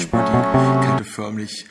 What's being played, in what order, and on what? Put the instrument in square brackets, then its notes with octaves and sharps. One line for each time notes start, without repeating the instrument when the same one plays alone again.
[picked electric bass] A#2 [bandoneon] F#3 A3 C#4
[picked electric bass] B2
C3